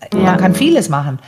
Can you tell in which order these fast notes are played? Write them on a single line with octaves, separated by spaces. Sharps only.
G#3 E3 F#2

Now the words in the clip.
Ja. Man kann vieles machen.